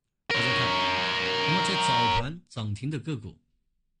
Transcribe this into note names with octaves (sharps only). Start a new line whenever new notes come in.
A#4 C#5